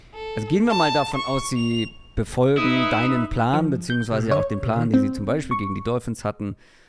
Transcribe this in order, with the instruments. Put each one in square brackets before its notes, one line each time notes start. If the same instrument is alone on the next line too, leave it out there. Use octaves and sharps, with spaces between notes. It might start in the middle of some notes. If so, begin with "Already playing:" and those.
[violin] A4
A5
C#6
F7
[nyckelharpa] D#4 [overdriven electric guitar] E4 [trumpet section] B4 E5 [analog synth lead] D#6
[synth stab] F3
G6
C#5
C4
C#6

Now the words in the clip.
also gehen wir mal davon aus, sie befolgen deinen Plan, beziehungsweise mhm. auch den Plan, mhm. den sie zum Beispiel gegen die Dolphins hatten